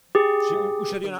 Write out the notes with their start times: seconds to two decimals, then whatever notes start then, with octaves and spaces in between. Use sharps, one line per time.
0.15 G4 G#4